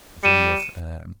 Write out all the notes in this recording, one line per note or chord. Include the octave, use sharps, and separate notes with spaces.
G3 C#7 D#7 E7